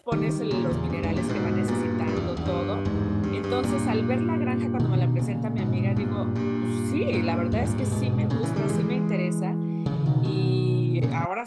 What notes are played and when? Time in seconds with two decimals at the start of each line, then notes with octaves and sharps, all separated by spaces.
0.12 D#3 G3
0.51 A#2 C#3
0.71 E2
0.90 G2
1.03 E2 G#2
1.16 G2 A#2
1.29 G#2 B2
1.68 G2 A#2
2.08 G2
2.16 E2
2.37 E2
2.46 G2
2.85 E2 G#2
3.23 G2
3.44 G2
3.64 G2 A#2
4.80 B2 D#3
5.19 A#2 C#3
5.58 G#2 B2
5.96 G2 A#2
6.35 G2 A#2
7.13 G2 A#2
7.52 E2 G#2
7.65 G2 A#2
7.78 G#2 B2
7.92 G#2 B2
8.30 A#2 C#3
8.43 C#3 E3
8.56 D#3 G3
8.69 E3 G#3
9.86 C#3 E3
10.06 B2 D#3
10.25 B2 D#3
11.02 A#2 C#3